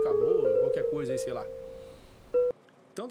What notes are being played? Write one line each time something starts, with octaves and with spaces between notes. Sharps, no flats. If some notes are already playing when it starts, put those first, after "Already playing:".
Already playing: A4
G#4
A#4
A4
C5
B4
A#4
C5
B4